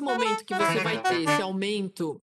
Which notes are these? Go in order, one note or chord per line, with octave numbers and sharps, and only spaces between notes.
F#4
B4
A4
F#4
F#3 E4
E3
F#3
E3
A2
F#4
B2
D3 D4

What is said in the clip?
momento que você vai ter esse aumento